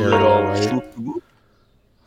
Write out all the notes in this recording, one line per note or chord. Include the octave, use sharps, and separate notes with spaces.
D#4 F#4 C#5 F5 A#5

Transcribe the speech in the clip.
area, little. right? swoop whoop.